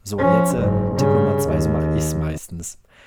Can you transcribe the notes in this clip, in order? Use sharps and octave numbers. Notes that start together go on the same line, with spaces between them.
F3 C#4
F#1 G#2
G2 C#3
D#2